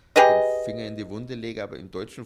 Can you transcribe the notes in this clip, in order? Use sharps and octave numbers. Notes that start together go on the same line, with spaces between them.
G4 G#4 B4 D#5